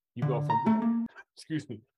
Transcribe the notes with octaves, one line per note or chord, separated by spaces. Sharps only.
D3
A#5
A3
A#3